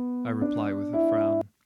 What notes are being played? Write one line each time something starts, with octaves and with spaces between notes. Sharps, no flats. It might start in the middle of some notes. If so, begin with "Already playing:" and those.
Already playing: B3
D4
E4